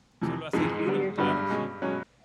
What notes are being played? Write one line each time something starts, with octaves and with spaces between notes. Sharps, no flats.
F2 C3 E3
F2 G#2 C3 E3 G#3
D3 F#3 B3
G2 D3 F#3 G3 B3
B2 G#3 C#4
B2 F#3 G#3 C#4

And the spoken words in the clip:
Solo hace ruido, claro, sí.